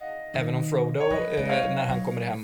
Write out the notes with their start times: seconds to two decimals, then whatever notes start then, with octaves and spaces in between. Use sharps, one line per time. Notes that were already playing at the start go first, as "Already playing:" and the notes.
Already playing: D#5 F5 F#5
0.34 D#3
1.00 C#5
1.10 F3 B4 D#5
1.37 G#3 D#5
1.49 C#5 F5
1.63 F#3
1.88 F#3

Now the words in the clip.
även om Frodo eh, när han kommer hem